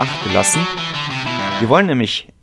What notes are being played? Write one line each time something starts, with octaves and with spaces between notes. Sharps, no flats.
C3
D3
E3
F#3
G3 D4
F#3
E3
D3
C3
B2 E4
G2
G2